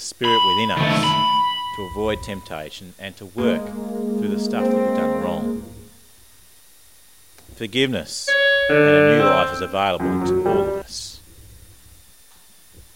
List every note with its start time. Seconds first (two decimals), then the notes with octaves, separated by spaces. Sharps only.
0.25 B5
0.77 D#3 A3
1.04 B5
3.38 G#3 A#3
4.60 C4
8.28 C#5
8.69 D3
9.19 C4
10.00 F#2
10.21 F#3
10.46 G3